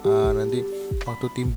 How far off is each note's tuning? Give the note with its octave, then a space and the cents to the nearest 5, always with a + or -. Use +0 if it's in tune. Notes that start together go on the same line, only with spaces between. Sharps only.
G4 +10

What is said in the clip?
A. Nanti waktu tim